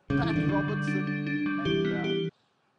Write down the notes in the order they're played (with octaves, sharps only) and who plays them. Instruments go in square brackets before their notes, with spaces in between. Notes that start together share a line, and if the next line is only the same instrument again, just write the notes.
[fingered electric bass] C#3 [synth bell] G3
[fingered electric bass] E3
[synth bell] D4
[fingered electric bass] D3
[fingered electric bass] D3 [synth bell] G3
[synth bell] G3
D4
D4
D4
G3
[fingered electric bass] E3 [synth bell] G4
[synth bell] B3
G4